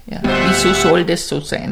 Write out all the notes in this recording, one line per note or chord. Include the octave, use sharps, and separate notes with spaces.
D2 A2 G3 B3 G4 C5 E5 F#5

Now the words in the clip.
Ja. Wieso soll das so sein?